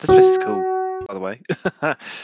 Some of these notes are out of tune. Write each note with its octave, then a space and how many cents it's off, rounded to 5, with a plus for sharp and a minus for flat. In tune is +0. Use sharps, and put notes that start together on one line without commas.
F#4 +20